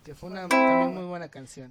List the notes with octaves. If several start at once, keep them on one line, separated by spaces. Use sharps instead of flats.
C4 E4